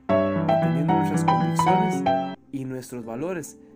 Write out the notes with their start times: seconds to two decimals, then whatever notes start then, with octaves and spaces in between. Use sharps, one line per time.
0.09 G2 C#5 E5
0.36 E3
0.49 E5 G5
0.62 E3
0.88 G2 F#5 A#5
1.14 E3
1.28 G5 B5
1.40 E3
1.59 B5
1.66 F#3 F#5 A#5
1.93 C#3
2.06 E5 G5